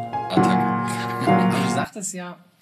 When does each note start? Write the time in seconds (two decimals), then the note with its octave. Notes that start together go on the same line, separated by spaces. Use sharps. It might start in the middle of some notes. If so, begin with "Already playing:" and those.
Already playing: A#2 F5
0.13 G#5
0.36 A#2 F#3 F#5
1.27 A#2 F#3 F5